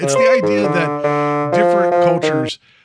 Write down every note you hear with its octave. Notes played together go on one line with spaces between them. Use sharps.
C#3
C5
G#2
D3
D3
F3
F3
D#3